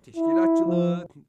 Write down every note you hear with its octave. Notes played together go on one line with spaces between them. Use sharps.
E4
F3